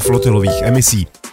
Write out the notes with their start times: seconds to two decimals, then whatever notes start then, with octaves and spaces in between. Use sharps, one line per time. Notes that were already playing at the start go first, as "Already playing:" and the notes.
0.05 G4 B4
0.47 E5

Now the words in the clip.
flotilových emisí.